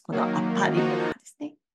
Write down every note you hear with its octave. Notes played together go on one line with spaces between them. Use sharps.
D#3 F#3 A#3
F3 A#3 D#4 F#4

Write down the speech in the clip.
このアッパーリグラハですね。